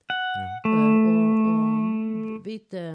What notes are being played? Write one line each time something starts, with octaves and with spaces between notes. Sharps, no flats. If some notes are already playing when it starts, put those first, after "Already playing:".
F#5
A3